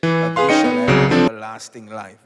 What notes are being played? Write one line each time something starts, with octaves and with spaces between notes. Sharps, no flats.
E3
G#4 B4 F5 C6
C#4 D#4 D#5 G5 C#7
B3
C2 C#3 F#3 D7
F3 C4 D4 A4